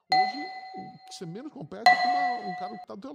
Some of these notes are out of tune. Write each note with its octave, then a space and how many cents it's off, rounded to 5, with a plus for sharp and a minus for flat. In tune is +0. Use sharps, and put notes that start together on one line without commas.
F#5 +30
F#5 -30